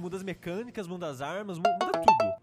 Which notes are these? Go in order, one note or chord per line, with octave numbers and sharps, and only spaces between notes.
F5
F#4
E3
A5
E5